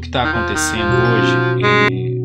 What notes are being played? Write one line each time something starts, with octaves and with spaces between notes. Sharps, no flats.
D#3
F3
D#3
F3
G#3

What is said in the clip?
que está acontecendo hoje, é,